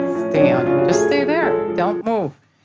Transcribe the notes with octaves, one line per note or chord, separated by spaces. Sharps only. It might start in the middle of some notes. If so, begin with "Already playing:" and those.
Already playing: F3 C#4
A2
C#4
F#3 D4
F4
C#3 F4
F#4
A3 G#4
F3
G#3 A4
F3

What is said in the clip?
stand. Just stay there. Don't move.